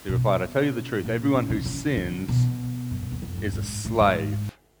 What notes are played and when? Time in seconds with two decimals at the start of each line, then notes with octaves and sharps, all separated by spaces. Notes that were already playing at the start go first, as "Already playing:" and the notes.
0.09 B2
1.03 A#2
1.34 C3
1.50 C#3
1.66 C#3
1.97 D3
2.28 B2
2.91 F#2
3.01 F#2
3.12 E2
3.22 F2
3.37 G2
3.48 A2
3.53 G#2
3.85 A2
4.00 G#2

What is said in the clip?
He replied, I tell you the truth, everyone who sins is a slave